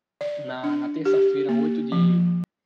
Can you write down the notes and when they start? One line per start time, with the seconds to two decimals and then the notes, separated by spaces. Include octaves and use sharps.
0.21 D5
0.64 D4
1.05 G4
1.49 A#3
1.92 F3